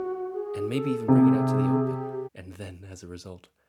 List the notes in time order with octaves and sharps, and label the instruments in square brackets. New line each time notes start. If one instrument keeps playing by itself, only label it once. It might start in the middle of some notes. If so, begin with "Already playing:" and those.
Already playing: [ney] F#4
G#4
A4
[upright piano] C3 [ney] G#4
[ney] G4